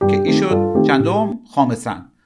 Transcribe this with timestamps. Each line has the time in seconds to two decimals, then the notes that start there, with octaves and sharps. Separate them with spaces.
0.01 G2 G4
0.26 D#3 A3 C4
0.50 G2 F4 A4
0.75 D#3 A3 C4 G4
0.99 A2